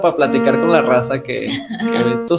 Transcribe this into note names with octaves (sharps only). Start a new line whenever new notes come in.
A#3
A#3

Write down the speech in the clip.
para platicar con la raza que, que tú